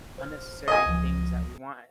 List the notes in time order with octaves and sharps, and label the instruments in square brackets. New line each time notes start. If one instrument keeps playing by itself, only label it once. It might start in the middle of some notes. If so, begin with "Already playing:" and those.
[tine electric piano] C5 F6
[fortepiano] D#5 G#5
[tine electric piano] C#2 F3